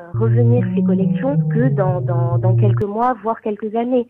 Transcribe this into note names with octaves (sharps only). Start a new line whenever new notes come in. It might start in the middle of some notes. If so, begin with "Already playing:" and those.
A#2
F#3
E3
D#3
C#3
B2
A#2